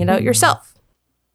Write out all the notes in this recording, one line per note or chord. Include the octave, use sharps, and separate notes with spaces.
G#2
A3
A2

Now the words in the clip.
it out yourself.